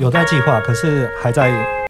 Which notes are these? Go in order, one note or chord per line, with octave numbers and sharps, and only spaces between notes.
A#4 C#5
G#4 C5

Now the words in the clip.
有在计划，可是还在